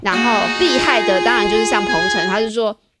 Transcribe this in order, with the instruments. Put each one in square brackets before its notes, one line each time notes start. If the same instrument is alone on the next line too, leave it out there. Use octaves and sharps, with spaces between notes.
[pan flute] A#3 [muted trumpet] D#4 [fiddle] F#4 G#4
[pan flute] F4 [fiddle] G#4
[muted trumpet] G#5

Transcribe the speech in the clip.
然后厉害的当然就是像鹏程，他是说